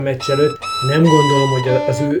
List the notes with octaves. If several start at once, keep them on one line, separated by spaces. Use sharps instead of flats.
E6
E6
B5
D4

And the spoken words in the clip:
meccs előtt. Nem gondolom, hogy az ő